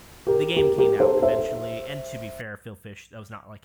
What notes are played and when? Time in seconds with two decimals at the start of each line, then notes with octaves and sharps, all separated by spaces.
0.27 G4 A#4
0.57 G4 A#4
0.78 G4 A#4
1.00 A4 C5
1.22 C5 E5